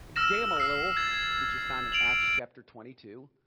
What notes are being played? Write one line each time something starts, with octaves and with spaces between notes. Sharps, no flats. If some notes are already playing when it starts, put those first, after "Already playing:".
E6 F6 A#6 E7
E6 C7
G#6 A6
D7 F7 F#7